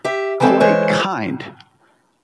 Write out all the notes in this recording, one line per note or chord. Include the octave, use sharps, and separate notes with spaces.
G4 E5
E3 G3 G#3 C4 A4
E3 G#3 C5 C#5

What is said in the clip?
quite kind